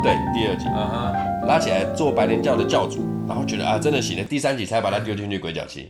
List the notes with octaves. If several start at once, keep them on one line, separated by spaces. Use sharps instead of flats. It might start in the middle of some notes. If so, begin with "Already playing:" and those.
Already playing: E1 D2 C#3 G3 A#5
A5
E1 G5
D2 C#3 G3 G5
G2 F5
G5
F5
F3 A3 C#4 D5
E5
D5
G2 C#5
A#4
F3 A3 C#4
A4
F4
A1 G4
A2 E3
A1
A2 E3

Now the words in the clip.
对，第二集。嗯哼，拉起来做白莲教的教主，然后觉得啊，真的行了。第三集才把他丢进去鬼脚七。